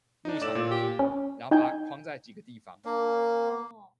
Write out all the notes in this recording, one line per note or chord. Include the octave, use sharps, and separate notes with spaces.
D4 D#4
A2 D5 E7
A#2
G4
C#4
D#4 G5 G#5 G6
A#3